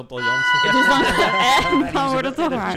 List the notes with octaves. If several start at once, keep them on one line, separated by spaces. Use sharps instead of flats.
B5 F#6
C6